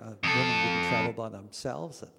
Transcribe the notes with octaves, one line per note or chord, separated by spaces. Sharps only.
F2 A4